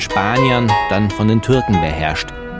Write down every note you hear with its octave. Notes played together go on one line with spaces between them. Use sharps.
D#4 B4 A#5
B4 C5 C6
G#4 C#5 A#5
E4
G#5
G#4